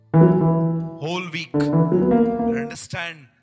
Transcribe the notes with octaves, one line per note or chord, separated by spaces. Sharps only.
E3
F#3
E3
D3
E3
F#3
B3
A#3
A#3